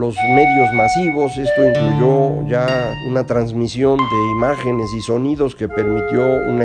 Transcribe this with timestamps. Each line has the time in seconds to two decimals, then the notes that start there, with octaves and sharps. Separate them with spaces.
0.17 F#5
1.45 D5
1.75 D3
2.68 A#5
3.99 C6
5.70 G#4 F5